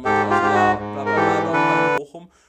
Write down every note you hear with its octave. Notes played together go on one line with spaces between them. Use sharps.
G#2 G4 A4
F4 G4
G#2 G4
F#4
G#2
A#4
E3 G4 A4
D3 A4 B4